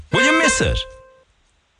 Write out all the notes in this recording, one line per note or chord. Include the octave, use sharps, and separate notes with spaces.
C5